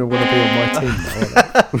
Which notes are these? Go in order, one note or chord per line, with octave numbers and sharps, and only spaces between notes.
G#3 B3 C4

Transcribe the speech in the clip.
to want to be on my team now.